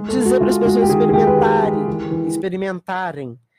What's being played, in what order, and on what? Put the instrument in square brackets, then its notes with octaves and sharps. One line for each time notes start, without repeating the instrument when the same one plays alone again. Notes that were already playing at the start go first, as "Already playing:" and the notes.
Already playing: [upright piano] G#3
A4
G#3
F#4
G#3 F4
G#3 F#4
G4
D#3 G#4
G#4
G#3 G4
B4
D#3 A#4
G#3
E3
E3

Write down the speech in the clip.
dizer para as pessoas experimentarem, experimentarem?